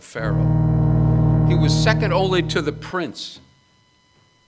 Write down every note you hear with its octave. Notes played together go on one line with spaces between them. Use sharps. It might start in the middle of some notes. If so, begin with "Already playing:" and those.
A#1 D#3